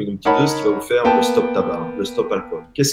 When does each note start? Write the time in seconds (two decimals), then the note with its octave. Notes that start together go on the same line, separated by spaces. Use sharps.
0.25 D#4 A#4 C#5 F#5 A5 B5
1.04 A#3 B3 G5 A5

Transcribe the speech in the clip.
une hypnotiseuse qui va vous faire le stop tabac, le stop alcool, qu'est-ce